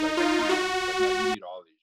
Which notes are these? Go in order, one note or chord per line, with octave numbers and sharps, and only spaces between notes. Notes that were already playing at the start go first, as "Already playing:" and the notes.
Already playing: D#4
F4
F#4